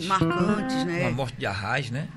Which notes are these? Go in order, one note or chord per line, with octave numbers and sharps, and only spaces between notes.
E3
F4
F3
G#3
C4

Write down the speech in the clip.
Que, marcantes, né? A morte de Arraes, né?